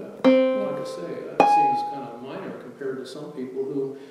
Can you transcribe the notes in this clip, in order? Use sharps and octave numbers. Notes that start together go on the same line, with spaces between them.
C4
G#5